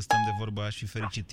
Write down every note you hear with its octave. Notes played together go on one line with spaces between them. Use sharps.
G#5